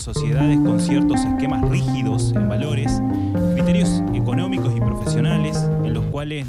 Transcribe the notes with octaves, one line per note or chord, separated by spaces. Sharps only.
D3
D4
F3
D4
C4
C4
C3
C4
A#2
G#3
A#2
C4
G2
F3
F3
G2
A#2
C4
A#2
G#3
D#3
G#3
D#3
G#2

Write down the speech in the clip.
sociedades con ciertos esquemas rígidos en valores, criterios económicos y profesionales, en los cuales